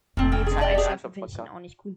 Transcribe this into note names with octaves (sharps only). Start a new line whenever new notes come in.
F1 A#2 C4
C#3 G5
D3 G#4
D5 D#5 G5
G4 G#4